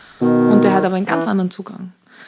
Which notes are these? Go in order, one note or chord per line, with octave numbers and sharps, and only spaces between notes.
B2 D#3
E3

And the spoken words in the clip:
Und der hat aber einen ganz anderen Zugang.